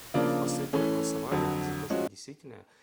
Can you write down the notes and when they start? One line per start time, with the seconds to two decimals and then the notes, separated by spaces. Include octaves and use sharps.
0.14 C#3 F3 A#3 D4
0.73 E3 A3 C#4
1.31 F2 D3 F#3
1.90 F3 G#3 C#4 F#4